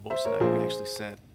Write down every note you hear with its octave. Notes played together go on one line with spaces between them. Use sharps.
C5 E5
A#4 C#5
A#1 A#2 F3 G#4 C5